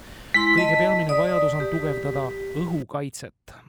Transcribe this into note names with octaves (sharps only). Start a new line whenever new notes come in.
G#3 E4 C6 B6
D#5 A5
D5 D#6
G4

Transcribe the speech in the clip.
Kõige peamine vajadus on tugevdada õhukaitset.